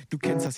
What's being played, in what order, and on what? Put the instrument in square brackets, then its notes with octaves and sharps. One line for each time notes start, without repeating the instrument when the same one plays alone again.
[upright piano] C#3 E3 F#4